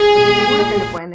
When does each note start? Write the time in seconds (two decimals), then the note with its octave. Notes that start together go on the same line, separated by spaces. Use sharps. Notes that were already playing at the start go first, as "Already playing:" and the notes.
Already playing: G#4
0.18 B2 G#3
0.48 A#2 G#3